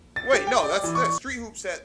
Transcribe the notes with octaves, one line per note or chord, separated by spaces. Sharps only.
A6
G4
G5
D5
E3
C#6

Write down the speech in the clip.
Wait, no, that's that Street Hoops had.